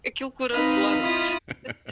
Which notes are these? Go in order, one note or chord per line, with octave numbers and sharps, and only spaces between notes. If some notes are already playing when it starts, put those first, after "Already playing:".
C4 D#4 B4 D#5 F5 B5
E4 F4 D#6